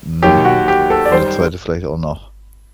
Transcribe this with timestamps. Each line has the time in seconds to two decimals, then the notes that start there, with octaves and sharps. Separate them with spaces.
0.22 D#2 D#3 F#3 G4
0.45 F#4
0.68 G4
0.90 A4
1.05 D5
1.12 F#2 D#3 G3 C5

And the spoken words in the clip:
Mhm. Mhm, oh. Der zweite vielleicht auch noch.